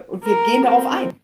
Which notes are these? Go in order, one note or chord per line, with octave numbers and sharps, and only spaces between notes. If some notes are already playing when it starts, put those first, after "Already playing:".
A#4
C4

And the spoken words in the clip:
und wir gehen darauf ein.